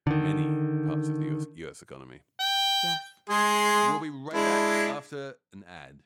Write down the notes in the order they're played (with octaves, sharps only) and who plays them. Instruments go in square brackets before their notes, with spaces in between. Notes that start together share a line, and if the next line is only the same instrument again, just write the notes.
[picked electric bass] D3 D#3
[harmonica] G5
G#3 G#4 C6
G#3 D4 E4